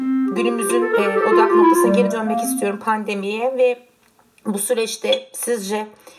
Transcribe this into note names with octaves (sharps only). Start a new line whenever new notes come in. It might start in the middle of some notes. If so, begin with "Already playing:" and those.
Already playing: C4
G4
F4
G4
G4
F4
A4
A#4
G4
A4
G4
A4
F4
G4
F4
E4
F4
G3
G3
A3
A#3
C4
A#3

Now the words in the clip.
günümüzün e, odak noktasına geri dönmek istiyorum pandemiye ve bu süreçte sizce